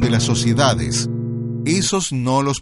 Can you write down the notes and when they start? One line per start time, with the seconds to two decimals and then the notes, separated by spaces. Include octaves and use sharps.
0.01 A#2 C#3 E3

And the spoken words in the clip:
de las sociedades. Esos no los